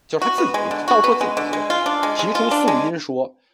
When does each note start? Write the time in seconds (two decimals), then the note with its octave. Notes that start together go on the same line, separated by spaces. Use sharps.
0.22 F#4
0.38 B3
0.54 G#3
0.71 D3
0.88 F#4
1.04 B3
1.21 G#3
1.37 D3
1.53 G#3
1.70 F4
1.86 D4
2.03 G#3
2.19 G#3
2.35 F4
2.51 D4
2.68 G#3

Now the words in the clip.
就是他自己，道绰自己就说，提出素因说